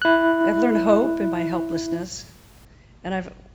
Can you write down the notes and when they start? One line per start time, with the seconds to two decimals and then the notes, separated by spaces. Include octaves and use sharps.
0.02 E4 F#6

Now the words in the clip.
I've learned hope in my helplessness. And I've